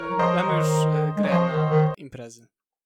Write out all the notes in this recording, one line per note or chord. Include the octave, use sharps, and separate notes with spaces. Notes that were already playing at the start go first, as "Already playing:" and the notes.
Already playing: A#4 C#5
F#3
F3 C5 D#5
D#3
G#3
F#3 C#5
F3 C5 D#5
D#3
D#3